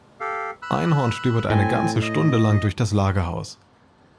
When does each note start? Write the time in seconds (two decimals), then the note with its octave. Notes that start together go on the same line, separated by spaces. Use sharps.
0.20 G4 A4 F5
0.62 B5 E6 F#6
1.50 A2 C4 G#5
2.02 D#5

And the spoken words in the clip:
Einhorn stöbert eine ganze Stunde lang durch das Lagerhaus.